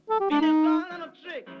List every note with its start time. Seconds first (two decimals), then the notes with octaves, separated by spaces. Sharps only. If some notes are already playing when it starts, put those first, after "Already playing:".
0.10 A4
0.21 G4
0.31 D4
0.41 D#4